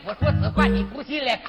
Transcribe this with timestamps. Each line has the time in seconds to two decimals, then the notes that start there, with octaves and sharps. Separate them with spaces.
0.22 F2 G#2 D#3
0.56 A#1 G3 A#4 A6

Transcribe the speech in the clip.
我说此话你不信了？